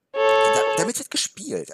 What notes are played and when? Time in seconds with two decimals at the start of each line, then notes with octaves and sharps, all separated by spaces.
0.16 A4 C#5